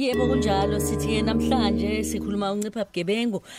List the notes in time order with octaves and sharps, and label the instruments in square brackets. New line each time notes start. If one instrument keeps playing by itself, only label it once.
[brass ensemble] D#2 [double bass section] D3 [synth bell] G#4